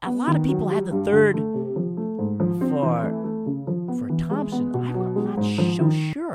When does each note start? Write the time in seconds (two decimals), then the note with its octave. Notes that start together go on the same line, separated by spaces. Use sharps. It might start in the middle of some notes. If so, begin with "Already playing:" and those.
0.06 B3
0.27 D#3
0.49 F#3
0.70 G3
0.91 G2
1.12 D3
1.34 A3
1.54 C3
1.76 F3
1.97 A3
2.19 G#2
2.40 F3
2.61 C4
2.82 E3
3.03 A3
3.24 A3
3.46 C#3
3.67 F3
3.88 B3
4.10 E3
4.31 G#3
4.52 B3
4.74 B2
4.94 F#3
5.16 G#3
5.37 G#2
5.58 F3
5.79 D#3